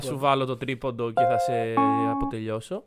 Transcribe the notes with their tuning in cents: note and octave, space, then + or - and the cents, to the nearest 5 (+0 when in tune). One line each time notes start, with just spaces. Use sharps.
C5 +0 F5 +0
C#4 +0 G#5 +0 C#6 +0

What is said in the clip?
σου βάλω το τρίποντο και θα σε αποτελειώσω.